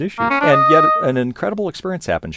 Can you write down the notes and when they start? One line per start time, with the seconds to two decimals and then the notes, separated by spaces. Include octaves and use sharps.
0.19 A#3
0.30 C#4
0.41 D4
0.52 D#5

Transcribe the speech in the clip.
issues. and yet an incredible experience happens.